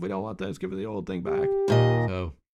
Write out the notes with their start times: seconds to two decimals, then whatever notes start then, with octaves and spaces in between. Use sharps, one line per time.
1.27 G4
1.68 D#2 A#2 D#5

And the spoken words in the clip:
We don't want this. Give us the old thing back. So